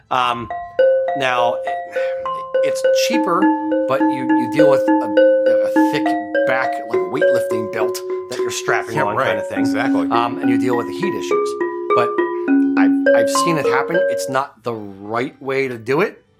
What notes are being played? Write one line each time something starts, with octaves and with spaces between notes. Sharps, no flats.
C6
F5
C5
F5
C5
F5
C5
C6
C5
C5
D#4
D#4
C5
D#4
D#4
C5
D#4
C5
C5
D#4
F5
C#5
F5
F#4
C#5
F#4
F#4
F#4
F#4
F#4
A#5
C#5
C#4
C#4
F4
C#4
F4
F4
G#4
F4
G#4
F4
C#4
C#4
C#5
C6
A#4
C#5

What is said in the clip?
Um, now, it, it's cheaper, but you, you deal with a, a thick back, like weightlifting belt that you're strapping Yeah, on, right, kind of thing. exactly. Um, and you deal with the heat issues. But I've I've seen it happen. It's not the right way to do it.